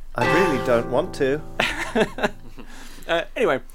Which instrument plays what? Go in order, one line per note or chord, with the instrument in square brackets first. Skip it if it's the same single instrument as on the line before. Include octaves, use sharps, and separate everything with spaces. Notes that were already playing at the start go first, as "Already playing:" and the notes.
[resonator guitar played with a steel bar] E2 A2 G4 C5 A5